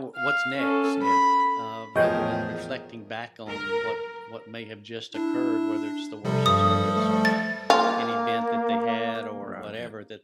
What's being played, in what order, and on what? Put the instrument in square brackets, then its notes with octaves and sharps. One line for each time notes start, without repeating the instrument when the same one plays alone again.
[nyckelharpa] F5
C#4 A4
B5
[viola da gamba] E2 A2 A#4 [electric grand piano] F3 G#4 [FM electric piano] C#5 G5 [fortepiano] D#5
[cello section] A#4
[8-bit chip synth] D4 [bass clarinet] E4
[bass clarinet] C3 [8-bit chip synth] F3 G3 A4
[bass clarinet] G2 [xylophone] D#6
[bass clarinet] A3
[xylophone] A6
[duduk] A#3 [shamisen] F4